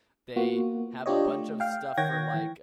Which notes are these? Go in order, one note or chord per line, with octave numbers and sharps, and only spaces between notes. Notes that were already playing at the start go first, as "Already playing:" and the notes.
A#3 B3 F4 F#4
D4 F4 G4 C#5 D#5
A3
F5 G5
D#3 C#5 F#5 G5 G#6 A#6
E3